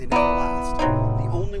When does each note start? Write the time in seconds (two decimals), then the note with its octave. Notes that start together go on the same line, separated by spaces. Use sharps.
0.12 B3 E4 D5 A#5
0.79 A2 C3 F#3 C4 D#4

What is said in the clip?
they never last. The only